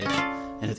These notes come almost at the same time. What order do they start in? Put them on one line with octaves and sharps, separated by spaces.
D#5 C#4 D5 A4 F4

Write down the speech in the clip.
is. En het